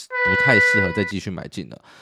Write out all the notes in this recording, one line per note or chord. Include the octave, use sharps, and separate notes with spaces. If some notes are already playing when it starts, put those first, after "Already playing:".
B4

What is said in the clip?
不太适合再继续买进了，